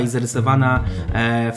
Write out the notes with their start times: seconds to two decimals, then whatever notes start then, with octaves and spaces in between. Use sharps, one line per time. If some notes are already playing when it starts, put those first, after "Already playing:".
Already playing: B2
0.33 A2
0.76 F#2
0.87 F#2
0.98 E2
1.08 F#2